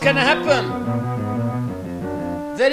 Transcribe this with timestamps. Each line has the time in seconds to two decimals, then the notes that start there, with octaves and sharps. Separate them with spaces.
0.02 D#3 B3
0.24 F3
0.46 B2
0.69 F#2
0.85 A#2
1.02 B2
1.17 G#2
1.35 A#2
1.51 B2
1.68 F#2
1.84 F2
2.01 F#2 D4
2.18 F2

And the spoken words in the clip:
going to happen? There